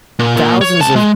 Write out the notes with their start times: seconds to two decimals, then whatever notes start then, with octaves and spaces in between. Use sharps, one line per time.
0.19 A#2
0.36 A#2
0.61 C#5
0.80 C#2 A5
0.96 G#3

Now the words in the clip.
thousands of.